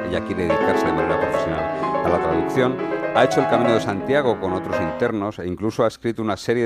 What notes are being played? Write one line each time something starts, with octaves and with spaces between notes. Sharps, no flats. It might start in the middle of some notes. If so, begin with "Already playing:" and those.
Already playing: A2 C5 D#5
A2
G#3
A4 C#5
C4 F#4 A4
E4 G#4
D#3 F#4 A4
G#4 C5
F#2 A4 C#5
C5 D#5
F#2 C#5 E5
D#3 E5 G#5
F#3 G#5 C6
A4 C#5
F#3 F#4 A4
F#4 A4
C#3 E4 G#4
F#3
D#3 E4 G#4
G#4 C5
D#3 C5 D#5
C#5 E5
D#3 F#5
E5 G#5
C4 D#5 F#5
C#5 E5
E3
G#3
F#2
E3
E2 C5 D#5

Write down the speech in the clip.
Ella quiere dedicarse de manera profesional a la traducción ha hecho el Camino de Santiago con otros internos e incluso ha escrito una serie